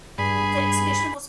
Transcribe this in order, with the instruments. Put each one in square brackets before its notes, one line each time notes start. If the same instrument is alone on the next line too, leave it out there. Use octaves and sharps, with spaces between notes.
[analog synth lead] G2 [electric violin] G#4 [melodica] B5